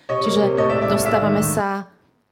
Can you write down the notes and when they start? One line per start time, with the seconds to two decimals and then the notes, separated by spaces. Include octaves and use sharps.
0.09 C3 C#5 D#5
0.25 A#3
0.42 C3
0.57 A2 C#5 D#5
0.69 D5 E5
0.74 G#3
0.81 D5 E5
0.90 A2
1.02 F5
1.05 G#3 D5 E5
1.21 D#3
1.37 D#3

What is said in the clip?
Čiže dostávame sa